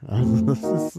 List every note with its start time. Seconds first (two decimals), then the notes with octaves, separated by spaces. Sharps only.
0.17 A2 A3 C4
0.63 D#3 A#3 D#4 F#4